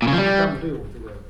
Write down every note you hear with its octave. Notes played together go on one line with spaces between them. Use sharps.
A#2
C#3
F3
G3